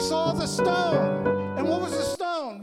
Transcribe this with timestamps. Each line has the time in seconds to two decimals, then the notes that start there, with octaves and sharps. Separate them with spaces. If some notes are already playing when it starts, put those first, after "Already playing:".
Already playing: F#2 A#4
0.26 D3 G3
0.58 F#2 B4
0.92 D3 G3 C#5
1.25 G2 B4
1.59 F#3 C#4 E4
1.92 C#5